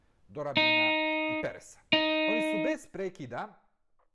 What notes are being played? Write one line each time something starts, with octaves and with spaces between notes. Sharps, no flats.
D#4
D#4